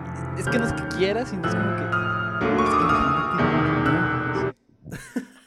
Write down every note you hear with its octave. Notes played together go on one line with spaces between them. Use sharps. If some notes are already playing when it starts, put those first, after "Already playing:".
Already playing: F1 F2 C#3 E3
D#2 D#3 G3 A#3 C#4 F6 G6
A1 A2 F3 E6 F#6
D#6 F6
D2 D3 F#3 A#3
C#6
D6
D#6
E6
D#6 F6
E1 E2 C3 D#3
E6 F#6
C3 E3 G3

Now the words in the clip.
Es que no es que quieras, sino es como que. Es que imagínate, güey, que. No, güey, no sé.